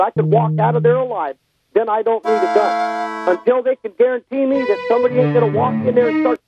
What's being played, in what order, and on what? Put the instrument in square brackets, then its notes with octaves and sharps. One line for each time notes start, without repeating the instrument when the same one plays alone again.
[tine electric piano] D#3
[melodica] A3 E4 [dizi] F5
[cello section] B4
D3
A2
D#4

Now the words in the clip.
I could walk out of there alive, then I don't need a gun. Until they can guarantee me that somebody ain't going to walk in there and start